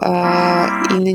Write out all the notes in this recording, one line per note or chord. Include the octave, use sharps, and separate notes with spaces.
G3 A#3 C4 E4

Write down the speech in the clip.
e, inni